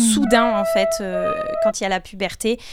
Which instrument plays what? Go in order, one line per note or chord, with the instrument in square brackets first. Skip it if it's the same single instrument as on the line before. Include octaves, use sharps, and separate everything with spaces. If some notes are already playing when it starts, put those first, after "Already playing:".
[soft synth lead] F#5
E5
D#5
E5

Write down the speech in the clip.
soudains, en fait, euh, quand il y a la puberté.